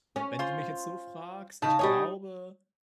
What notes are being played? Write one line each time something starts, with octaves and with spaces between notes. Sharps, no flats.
C#4
F4 C5 C6
C#3 D#4 A5
G3 D#4 C#5 G#5